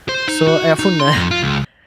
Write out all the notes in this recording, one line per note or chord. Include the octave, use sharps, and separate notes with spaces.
C5
D#4
F#4
D#4
C6
F2
F4
C#2